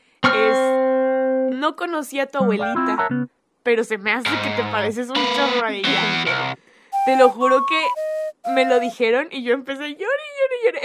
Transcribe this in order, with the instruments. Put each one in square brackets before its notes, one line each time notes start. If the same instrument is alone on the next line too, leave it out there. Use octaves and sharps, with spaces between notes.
[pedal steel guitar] C4 C#6 F6
[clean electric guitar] G3
D5 F5 G5
C4 E4 F4
A#4 C#5 E5 F#5 A5 A#5
C#3 B3
[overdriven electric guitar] G#2
A#3 B4
E3 B3
C2
[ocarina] G5
C#6
B5
D#5
F5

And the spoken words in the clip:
es, no conocí a tu abuelita, pero se me hace que te pareces un chorro a ella. Te lo juro que me lo dijeron y yo empecé a llorar, llorar, llorar.